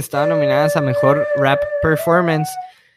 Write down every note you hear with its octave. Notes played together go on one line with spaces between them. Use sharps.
D5
E5
F#5